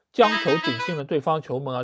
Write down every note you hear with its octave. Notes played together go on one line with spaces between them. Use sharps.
D#4
E4
D#4
E4
B4